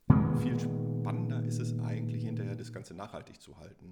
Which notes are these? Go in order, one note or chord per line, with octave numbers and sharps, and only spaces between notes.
A#2 D#3 G#3 B3